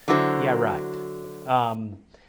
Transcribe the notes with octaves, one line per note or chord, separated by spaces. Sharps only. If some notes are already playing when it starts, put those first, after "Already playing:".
D3 F#3 E4 F#4 B4 C5